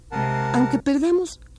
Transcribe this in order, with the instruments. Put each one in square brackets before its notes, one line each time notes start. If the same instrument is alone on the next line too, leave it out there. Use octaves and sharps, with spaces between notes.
[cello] C3 G#3 [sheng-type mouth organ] A#4 F#5 A5